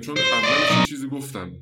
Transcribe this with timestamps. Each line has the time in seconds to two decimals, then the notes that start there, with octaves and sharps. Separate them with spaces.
0.16 C5
0.44 D5 D#5
0.70 B1 D#4